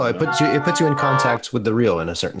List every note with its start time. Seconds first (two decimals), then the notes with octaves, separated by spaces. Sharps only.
0.24 F#4 F5 A5
0.60 D4
0.97 D4 F4 G#4 A#4 C5 D5